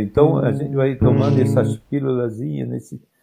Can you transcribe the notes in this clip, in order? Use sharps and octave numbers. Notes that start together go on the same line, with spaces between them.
C#3
A2 C#3